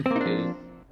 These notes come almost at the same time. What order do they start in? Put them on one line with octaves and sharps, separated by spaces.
C4 A#3 D#4 D4 F3